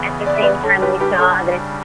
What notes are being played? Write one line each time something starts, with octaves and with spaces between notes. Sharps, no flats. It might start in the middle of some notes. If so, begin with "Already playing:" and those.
Already playing: C#3 E3 B3
D5
E5
B4 D5
C#3 G3 D4 A4 C#5
G4 B4
G4 B4
A4 C#5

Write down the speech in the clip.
At the same time, we saw this